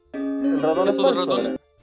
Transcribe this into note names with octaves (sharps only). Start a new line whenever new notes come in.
C#4 G#4 D#5
C#5
C5
C#4 G4 C5
C4 D#4 G4 C5